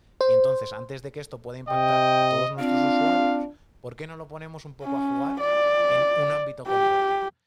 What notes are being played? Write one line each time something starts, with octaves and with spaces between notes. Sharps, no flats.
C5
C3 D#5 G5
C4 D4 F4 F5
C#4
D5
G4